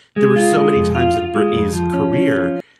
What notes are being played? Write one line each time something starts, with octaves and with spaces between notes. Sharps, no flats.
G#3
F4
G#3
F2
F4
F4
G#3
F2
F3
C#4
C#4
F3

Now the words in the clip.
There were so many times in Britney's career